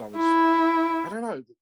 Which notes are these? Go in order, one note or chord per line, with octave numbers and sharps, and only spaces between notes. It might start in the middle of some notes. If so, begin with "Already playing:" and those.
E4